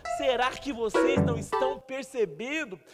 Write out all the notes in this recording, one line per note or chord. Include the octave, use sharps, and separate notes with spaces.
E5 F5
E4 F#4 A#4 B4 C#5
F#2 D3 E3 G3
G4 A4 A5 B5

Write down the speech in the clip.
Será que vocês não estão percebendo